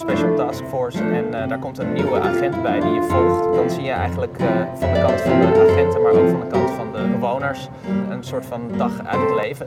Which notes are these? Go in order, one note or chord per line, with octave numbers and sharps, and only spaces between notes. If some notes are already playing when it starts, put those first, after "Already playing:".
Already playing: E4
F3 A3 D4
C3
F3 A3 D4
C3
F3 A3 D4
A#4
A4
G4
C3 F4
E4
F3 A3 D4
F4
F2 F4 A4
C3 F3 C4 E4
F2
C3 F3 C4 E4
F2 E5
D5
C5 E5
C3 F3 C4 E4 G4
A4
A#4
F2 A4 C5
C3 F3 C4 E4
C3 G4 A#4
G3 A#3
C3
G3 A#3
C3
G3 A#3
C3 A4 C5